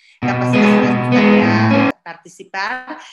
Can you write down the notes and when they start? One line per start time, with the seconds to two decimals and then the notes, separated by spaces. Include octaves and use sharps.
0.23 B2
0.53 G#3 B3
0.83 B2
1.12 G#3 B3
1.42 A2
1.71 A#3 C#4